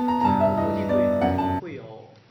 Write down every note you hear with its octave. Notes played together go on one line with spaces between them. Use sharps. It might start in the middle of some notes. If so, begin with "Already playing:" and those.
Already playing: B3 A5
A#5
A#5
G2 A5
E5
E3 D#5
B3 D5
F#2 F#5
A5